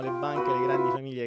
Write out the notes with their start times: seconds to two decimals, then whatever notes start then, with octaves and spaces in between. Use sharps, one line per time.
0.02 F4 G4
0.35 B3 F#4 B4 E6
0.71 E4 F4 E5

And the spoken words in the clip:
le banche e le grandi famiglie